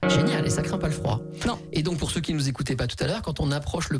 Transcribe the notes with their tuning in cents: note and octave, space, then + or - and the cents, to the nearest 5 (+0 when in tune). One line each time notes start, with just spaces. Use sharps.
D#3 +0 F#3 -35 C#4 +10